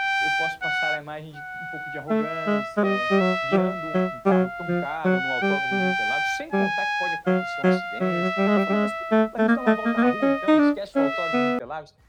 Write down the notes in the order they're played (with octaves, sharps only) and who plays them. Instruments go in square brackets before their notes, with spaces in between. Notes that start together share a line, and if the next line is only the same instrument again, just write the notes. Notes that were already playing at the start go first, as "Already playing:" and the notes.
Already playing: [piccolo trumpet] G5
F#5
F#5
[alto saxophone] A3 [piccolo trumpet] E5
[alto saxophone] G#3
G#3
[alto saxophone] G3 [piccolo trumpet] D#5
[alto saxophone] G3
[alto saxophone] F#3 [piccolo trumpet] E5
[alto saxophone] G3
[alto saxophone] F#3 [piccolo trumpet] E5
[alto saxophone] F#3
G3
[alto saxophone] F#3 [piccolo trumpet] F5
[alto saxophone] F3
[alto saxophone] F#3 [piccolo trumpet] F#5
[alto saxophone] G3 [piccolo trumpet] G5
[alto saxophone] G3
F#3
[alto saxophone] G3 [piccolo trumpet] G#5
[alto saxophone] F#3 [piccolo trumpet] F5
[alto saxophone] F#3 [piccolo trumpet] F5
[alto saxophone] F#3 [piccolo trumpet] E5
[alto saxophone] F3
F#3
G3
G#3
G3
G3
G#3
A3
A3
[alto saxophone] A#3 [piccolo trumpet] D#5
[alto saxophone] A3
A#3
A#3
B3
C#4
D#4
D4
[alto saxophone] C#4 [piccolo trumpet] E5
[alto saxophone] B3